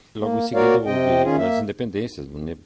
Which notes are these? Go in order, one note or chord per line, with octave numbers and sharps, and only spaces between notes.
A#3
A#3 F#4 A#4 C#5 D5 F5
C3 C4 D#5 G5
D#3 C#4 F4 G#4
A#3 E5